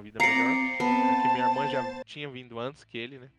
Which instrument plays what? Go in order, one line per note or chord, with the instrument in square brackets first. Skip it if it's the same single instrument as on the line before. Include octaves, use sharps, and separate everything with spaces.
[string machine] C4 [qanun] D5 A#5 [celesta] F5 C7 C#7
[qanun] B3 [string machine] C5 A6 [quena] A5